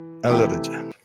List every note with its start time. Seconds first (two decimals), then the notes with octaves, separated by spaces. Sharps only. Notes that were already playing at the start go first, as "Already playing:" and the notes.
Already playing: E3
0.29 C3 E3 A3 E4 G4